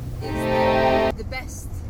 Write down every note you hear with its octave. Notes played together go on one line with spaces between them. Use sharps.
A3 C4 D#4 G4